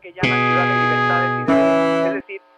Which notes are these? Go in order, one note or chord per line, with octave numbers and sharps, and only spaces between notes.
B2 G#4
E3 C#4